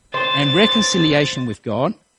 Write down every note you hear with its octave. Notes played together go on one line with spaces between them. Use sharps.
C5 A6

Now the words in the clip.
and reconciliation with God,